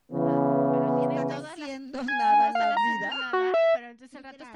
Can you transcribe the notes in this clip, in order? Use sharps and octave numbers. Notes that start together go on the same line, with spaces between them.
C#3 E3 B3
G#5
F5
A#5
F6
F#4
E5